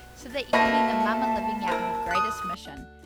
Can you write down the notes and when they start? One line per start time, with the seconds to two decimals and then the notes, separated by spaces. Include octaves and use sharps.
0.53 B2 A3 A#3 D#5 A5 B5 A#6
1.68 C3 E4 A#4
2.11 D#6 F#6